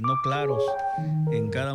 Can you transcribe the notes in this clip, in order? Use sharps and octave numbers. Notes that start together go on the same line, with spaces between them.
D6
G#4
C#5
G5
D#3
A#4
G2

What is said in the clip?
no claros en cada